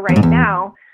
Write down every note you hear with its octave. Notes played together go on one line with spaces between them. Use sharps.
E2
G#2
E2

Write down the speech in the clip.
right now.